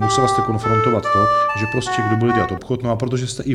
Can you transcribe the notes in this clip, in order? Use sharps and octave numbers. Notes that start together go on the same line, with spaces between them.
G4
A4
D5
A5
F#4
F#4